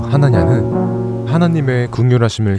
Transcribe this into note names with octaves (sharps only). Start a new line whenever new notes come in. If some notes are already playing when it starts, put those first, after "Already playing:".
Already playing: A#2
F#3
E3 C#4
A#2
A#2 F#3
F#3
C#4